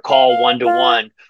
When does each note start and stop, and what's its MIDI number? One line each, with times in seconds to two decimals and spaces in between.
0.09 0.27 77
0.28 0.51 77
0.64 0.93 65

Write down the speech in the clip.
call one to one,